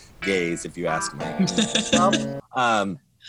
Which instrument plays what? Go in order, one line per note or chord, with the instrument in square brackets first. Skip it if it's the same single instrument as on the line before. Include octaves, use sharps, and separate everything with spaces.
[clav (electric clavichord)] E4 F#4 D5
E3 G3
[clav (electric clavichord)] D2 [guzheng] A#3 D4
[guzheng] C#3 [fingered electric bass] A3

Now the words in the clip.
gays, if you ask my. Um,